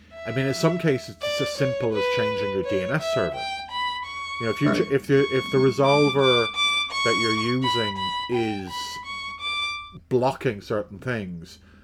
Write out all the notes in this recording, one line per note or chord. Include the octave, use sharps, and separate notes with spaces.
E5
D5
C#5
B4
C#5
E5
G5
B5
C#6
C#6
D6
D6
D6
C#6
B5
B5
G5
B5
C#6
D6